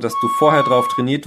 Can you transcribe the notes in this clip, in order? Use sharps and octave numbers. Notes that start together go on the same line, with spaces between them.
C#6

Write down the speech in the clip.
dass du vorher drauf trainiert